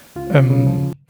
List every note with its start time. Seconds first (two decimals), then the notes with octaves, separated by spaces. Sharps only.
0.16 C#2 F4
0.33 C#3
0.50 C#3
0.67 F3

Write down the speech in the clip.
ähm,